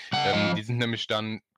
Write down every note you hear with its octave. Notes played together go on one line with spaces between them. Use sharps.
C#3 F#5
F3 D#5